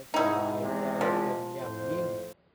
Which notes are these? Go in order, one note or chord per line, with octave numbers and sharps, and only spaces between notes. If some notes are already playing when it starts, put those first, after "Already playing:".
G#2 D#4 E4
E2 C3 G#3
F3
F2 A2 C5